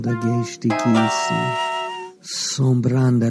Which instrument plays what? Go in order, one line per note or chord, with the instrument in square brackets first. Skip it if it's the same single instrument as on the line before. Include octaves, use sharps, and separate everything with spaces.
[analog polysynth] F4
[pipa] C3 G#4 [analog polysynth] D#4 [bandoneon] E5
[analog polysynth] F#4 [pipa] G4 A#4 D5 [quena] A#5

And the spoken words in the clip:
da geshti kisi. Sombranda